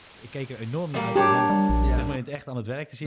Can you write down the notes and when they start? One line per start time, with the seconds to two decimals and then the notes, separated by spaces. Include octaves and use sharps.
0.94 G3 A#3
1.16 D4 G4 C#5
1.50 G3
1.70 A#1